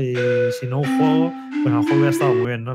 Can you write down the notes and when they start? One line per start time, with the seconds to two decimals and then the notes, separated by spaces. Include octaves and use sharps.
0.16 B4
0.84 C4
1.52 D4
1.86 E4
2.20 F#4